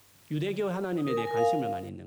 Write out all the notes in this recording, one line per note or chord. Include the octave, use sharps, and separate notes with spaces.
D#6
A#4
G#5
A#4
F5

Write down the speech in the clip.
유대교 하나님에 대해 관심을 많이 있는